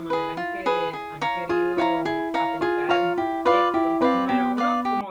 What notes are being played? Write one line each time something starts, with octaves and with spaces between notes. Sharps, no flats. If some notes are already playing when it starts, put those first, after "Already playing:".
Already playing: E4
G#4 B4
F4
G#4 B4
G#4
C#5 F5 A#5
F4 G#4
E4 C#5 F5 A#5
E4 G#4
C#5 F5 A#5
F4 G#4
F4 C#5 F5 A#5
E4 G4
F4 B4 D5 F5
E4 G4
C4 B4 D5 F5
B3 G4
B4 D5 F5
G4